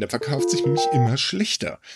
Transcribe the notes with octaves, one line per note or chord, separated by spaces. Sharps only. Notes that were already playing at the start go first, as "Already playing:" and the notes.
A4
F4
A#4
G5